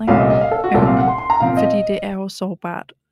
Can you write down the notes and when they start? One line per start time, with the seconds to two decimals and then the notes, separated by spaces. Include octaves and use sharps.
0.07 C2 A#2 A3 C#4 F5
0.19 D#5
0.30 D#5
0.41 F5
0.51 A4
0.64 F#4
0.74 C2 A#2 A3 C4 A4
0.85 F5
0.97 F#5
1.08 C6
1.18 C6
1.30 A#5
1.40 A#2 F3 C4 F5
1.57 D#5